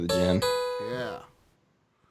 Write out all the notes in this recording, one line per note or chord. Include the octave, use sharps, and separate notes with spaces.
A4 C#5
G#4 B4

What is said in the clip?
the gym. Yeah.